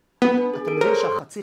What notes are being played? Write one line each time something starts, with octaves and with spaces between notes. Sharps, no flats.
B3
D4
G#4
A4 A#4 D7
A#4 C5 C#5
C6